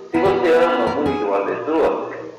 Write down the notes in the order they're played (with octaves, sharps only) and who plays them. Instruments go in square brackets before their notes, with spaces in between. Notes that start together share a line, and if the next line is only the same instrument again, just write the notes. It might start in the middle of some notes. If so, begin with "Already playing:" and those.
[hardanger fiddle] B3 [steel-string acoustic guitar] A#4
[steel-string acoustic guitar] G#4
[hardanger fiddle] B3
[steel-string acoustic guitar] A#4
G#4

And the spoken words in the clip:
Se você ama muito uma pessoa,